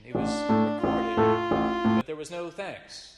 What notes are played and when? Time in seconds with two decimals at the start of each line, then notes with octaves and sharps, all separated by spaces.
0.15 A1 D4
0.49 A2 A3
0.83 A1 F4
1.17 A2 A3
1.51 A1
1.85 A2